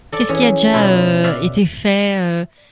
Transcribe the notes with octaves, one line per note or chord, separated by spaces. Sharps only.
A4 D5 A5
E3 C#4 G#4
B2 C#4 E4 F4 B5
F#4 D5 E5 F5